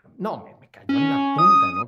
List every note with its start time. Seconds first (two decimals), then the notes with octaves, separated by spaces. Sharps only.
0.89 C#4
1.38 D#6